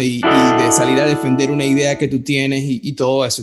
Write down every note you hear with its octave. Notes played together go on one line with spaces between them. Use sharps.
D4 E4 F#4 A4 D#5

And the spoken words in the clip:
Y, y de salir a defender una idea que tú tienes y, y, todo eso.